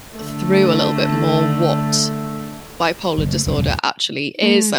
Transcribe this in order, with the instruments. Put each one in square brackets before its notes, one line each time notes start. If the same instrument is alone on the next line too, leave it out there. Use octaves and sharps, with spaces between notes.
[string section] D3 A3
[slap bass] F#1
A3
F#1 C2 F2 G#2
D2 A#2 D3 G#3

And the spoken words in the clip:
through a little bit more what bipolar disorder actually is Mm.